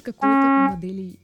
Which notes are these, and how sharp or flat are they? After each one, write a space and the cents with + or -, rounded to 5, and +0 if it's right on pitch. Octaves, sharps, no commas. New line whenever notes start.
C#4 -25